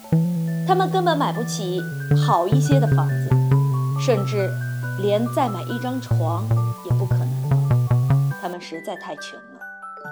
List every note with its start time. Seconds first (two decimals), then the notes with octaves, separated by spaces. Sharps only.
0.12 E3
0.25 F3
0.36 E3
1.92 C#3
2.11 D3
2.52 D3
2.72 D3
2.92 C#3
3.11 C3
3.31 C3
3.51 C#3
3.71 C3
3.91 C#3
4.12 C3
4.31 B2
5.91 A#2
6.11 A#2
6.31 A2
6.51 A#2
6.90 B2
7.11 B2
7.30 C3
7.45 D3
7.51 C#3
7.71 B2
7.91 B2
8.03 C3
8.10 C#3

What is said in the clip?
他们根本买不起好一些的房子，甚至。连再买一张床也不可能了，他们实在太穷了。